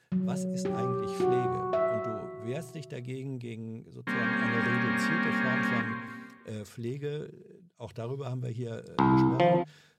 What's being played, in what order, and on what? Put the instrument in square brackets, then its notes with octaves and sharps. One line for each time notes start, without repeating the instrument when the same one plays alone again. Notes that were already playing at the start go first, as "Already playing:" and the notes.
[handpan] F#3
G4
F#4
E5
[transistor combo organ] G3 A#3 C4 C#4
[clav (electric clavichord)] C2
F3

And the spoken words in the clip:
was ist eigentlich Pflege? Und du wehrst dich dagegen gegen sozusagen eine reduzierte Form von äh, Pflege. Auch darüber haben wir hier äh, gesprochen.